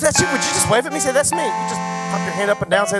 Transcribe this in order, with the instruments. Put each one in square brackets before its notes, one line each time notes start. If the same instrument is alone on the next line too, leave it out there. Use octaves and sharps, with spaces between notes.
[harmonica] F3 C#4 D4 [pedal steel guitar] G#5 G6
[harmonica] G4
[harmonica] A3 C4 [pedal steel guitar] A5
[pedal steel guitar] F#4 E5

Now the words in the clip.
that's you, would you just wave at me? Say that's me. You just pop your hand up and down. Say